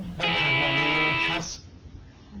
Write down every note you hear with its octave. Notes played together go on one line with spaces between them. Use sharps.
E4 G#4